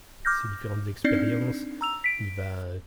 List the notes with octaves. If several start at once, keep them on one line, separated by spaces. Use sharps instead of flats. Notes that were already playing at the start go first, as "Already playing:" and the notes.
D6 F6 G6 A#6
C4 D4 D#4 D5 C7
A#5 E6 F7
B6 D7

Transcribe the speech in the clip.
ses différentes expériences. Il va